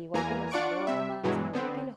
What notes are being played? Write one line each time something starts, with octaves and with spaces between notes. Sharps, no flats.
E2 E3 A#3 G#5 A#5
D4 F4 D5 F#5 C#6 D7
C3 E5
G2 B2 E3 F#3 G#3
D3 B3 C4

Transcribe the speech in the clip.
igual que los aromas, que los